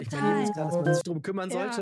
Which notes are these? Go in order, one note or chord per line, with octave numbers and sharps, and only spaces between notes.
G#3 G#5
D#3
F3
D#3 F4 C5 G6